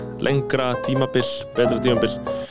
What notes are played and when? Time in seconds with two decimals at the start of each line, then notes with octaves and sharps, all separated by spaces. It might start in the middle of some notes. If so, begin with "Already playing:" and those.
Already playing: B1 B2 G#3 B3
0.28 G#4
0.74 C5
0.84 C#5
0.96 C5
1.20 C#5
1.55 D#5
1.65 C#2 B2 G#3 B3 E5
1.87 C#5
1.96 D5
2.27 C#5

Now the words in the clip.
lengra tímabil, betra tímabil